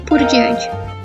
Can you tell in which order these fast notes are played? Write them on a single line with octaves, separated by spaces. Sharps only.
F5 A#4 G5 D#5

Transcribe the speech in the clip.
por diante.